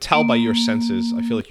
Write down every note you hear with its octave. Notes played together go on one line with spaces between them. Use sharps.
A#3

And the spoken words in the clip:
tell by your senses. I feel like